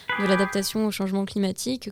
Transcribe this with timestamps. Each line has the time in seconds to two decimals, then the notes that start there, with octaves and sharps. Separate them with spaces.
0.09 B4
0.12 G#4
0.15 G4